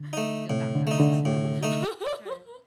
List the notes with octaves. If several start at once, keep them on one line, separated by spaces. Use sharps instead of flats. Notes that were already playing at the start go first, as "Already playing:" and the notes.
Already playing: D3
A3 D#4
A2 C3
D3
A3 D#4
D3
A2
A3 D#4